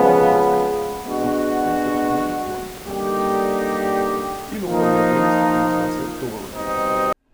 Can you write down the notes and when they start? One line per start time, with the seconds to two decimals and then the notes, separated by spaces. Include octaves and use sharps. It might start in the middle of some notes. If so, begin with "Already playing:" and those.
Already playing: C#3 F3 G#3 B3
1.06 G#3 B3 D4 F#4
2.86 D3 G3 A#3 D#4 G4
4.67 F3 A#3 D#4
6.48 B2 G3 C4 D#4